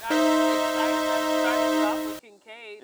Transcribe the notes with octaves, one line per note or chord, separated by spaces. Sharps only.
D#4 C5 E5